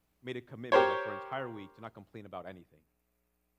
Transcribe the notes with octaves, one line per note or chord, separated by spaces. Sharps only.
G4 A#4 C5 C#5